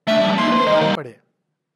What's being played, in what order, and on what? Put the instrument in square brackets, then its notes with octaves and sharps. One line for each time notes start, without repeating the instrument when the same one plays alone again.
[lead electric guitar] A3 D4 [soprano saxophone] E5
[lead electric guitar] F3 G3
[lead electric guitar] A#3 D#4 [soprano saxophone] C6
[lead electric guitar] B4 C5
[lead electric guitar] D#3 [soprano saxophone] D#5
[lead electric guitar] D#3 G3 [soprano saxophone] A#3